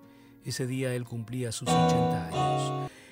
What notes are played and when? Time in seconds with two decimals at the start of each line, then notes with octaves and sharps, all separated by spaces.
1.67 E2 D#3 C#4 B4 F#5 G5
2.32 F#2 C#3 D#4 F#4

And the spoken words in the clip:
Ese día él cumplía sus 80 años.